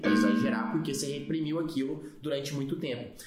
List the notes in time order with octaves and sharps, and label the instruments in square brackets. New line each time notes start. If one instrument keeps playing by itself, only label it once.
[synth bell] G#3 A#3 D#4 A#4